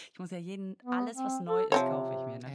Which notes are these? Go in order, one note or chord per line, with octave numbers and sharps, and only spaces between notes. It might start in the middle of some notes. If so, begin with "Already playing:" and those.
B3
C4
A4
C3 F3 C4 C#5